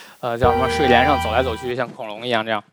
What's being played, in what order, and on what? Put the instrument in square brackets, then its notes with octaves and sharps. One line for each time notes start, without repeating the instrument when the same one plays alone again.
[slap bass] E2 A#3 [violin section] G4 G5 B5 [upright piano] A#4